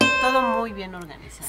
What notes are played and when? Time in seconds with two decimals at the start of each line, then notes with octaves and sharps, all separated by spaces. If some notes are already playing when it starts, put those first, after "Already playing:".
0.01 C5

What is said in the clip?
todo muy bien organizado.